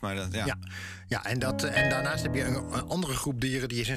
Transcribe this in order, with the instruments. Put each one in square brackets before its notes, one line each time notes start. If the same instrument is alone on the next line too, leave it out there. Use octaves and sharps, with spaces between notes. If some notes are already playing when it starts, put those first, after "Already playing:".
[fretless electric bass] F#2 F#3
[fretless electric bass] G2 [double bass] G#3 C#4
[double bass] E3 C#4 [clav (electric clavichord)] D#5 G#5
[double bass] E2 D4 [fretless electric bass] A#2 E3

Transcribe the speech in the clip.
Maar dat, ja. Ja, ja en, dat, en daarnaast heb je een, een andere groep dieren die is in